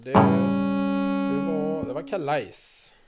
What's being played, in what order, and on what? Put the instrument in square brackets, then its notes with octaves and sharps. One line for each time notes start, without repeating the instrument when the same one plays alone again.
[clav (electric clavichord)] F#2 A2 C#3 [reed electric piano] G3 [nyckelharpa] C#4